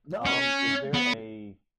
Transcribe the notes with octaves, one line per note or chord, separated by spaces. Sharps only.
C#4
B3